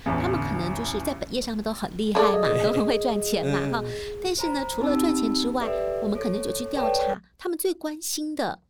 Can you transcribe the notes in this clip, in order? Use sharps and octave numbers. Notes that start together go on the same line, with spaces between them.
A1 E2
G#4 A4 D5
D#5
C5 A#5 B5
C4 D#4 G4 A5 B5 E6
G4 A4 B4 D5 E5
A4 C#5
A4 B4 C#5 D5 G5 A5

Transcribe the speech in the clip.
他们可能就是在本业上面都很厉害嘛，都很会赚钱嘛哈，但是呢，除了赚钱之外，我们可能就去调查他们最关心的。